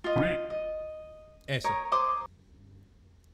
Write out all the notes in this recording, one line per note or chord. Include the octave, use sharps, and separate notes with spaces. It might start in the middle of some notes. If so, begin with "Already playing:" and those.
F4 D#5
D#5
A#4 C#5 D#6
C5 C6 D6 D#6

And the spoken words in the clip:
Eso.